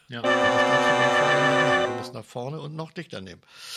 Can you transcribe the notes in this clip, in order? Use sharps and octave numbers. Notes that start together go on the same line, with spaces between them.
B2 C4 D5